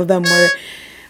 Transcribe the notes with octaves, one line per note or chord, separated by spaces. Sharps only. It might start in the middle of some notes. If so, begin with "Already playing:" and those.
C#5